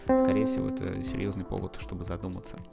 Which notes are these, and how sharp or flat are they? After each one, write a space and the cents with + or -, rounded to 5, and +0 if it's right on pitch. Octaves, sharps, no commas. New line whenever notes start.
C4 -5
C4 -5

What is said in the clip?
скорее всего, это серьезный повод, чтобы задуматься.